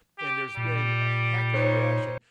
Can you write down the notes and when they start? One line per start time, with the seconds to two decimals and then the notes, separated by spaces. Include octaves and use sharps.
0.18 G4
0.57 A#2 G3
1.53 D#4 C5 C#5